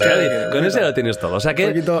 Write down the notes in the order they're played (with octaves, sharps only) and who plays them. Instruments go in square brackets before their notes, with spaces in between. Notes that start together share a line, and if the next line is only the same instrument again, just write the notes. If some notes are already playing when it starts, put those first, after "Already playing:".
[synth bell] C5 D#5 F#6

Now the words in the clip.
No, un con eso ya lo tienes todo. O sea que Un poquito.